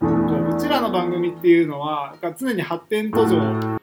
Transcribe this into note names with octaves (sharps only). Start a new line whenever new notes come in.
E2 E3 A3 D4
A2 A3 F#4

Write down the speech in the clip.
こううちらの番組っていうのは常に発展途上